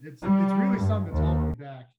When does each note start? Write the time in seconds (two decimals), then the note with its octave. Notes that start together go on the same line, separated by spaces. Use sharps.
0.23 G3
0.81 G2
1.12 D#2